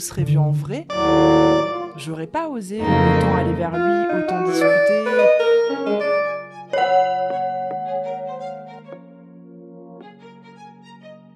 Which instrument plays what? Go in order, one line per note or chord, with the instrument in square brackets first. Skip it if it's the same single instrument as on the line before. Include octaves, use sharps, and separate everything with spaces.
[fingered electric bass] D3
[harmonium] D#2 A2 F#3 [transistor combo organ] D5
[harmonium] F4
[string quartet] F2 C#3 F#3 A3 A#3 D#4
[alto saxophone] F4
D#4
F#4
E3
D5
B4
D#5
A#4
C#4
G#3
D5
[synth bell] C#5 F#5